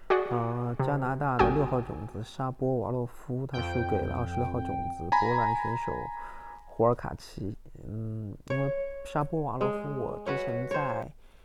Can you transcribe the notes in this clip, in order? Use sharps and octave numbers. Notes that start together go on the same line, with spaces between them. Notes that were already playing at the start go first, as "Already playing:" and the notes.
F#4 G#4 D5 F#5
C3
G1 F#4 G5 G#5 D#6
F2 G5
G#5 A#5 B5
C#5
G#3
F#4 B4 C#5
C5 C#5